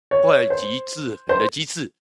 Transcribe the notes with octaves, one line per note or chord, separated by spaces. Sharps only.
C#5
C5
C5